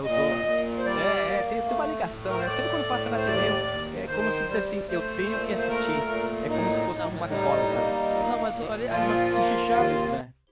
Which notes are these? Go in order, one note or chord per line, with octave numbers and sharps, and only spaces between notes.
A#2 D#5
A#2
C5
G3 D5
A#3
A3
A2
A#4
C5
A3 D5
A2
C5
D#2 D5
D#2
D#3 C5
G3
A3 C5
A#2
C5
A3 A#4
A#2
A2 D#4
A2
G3 D#4
A#3
A#2
A#2
F3 F4
A#3
D#2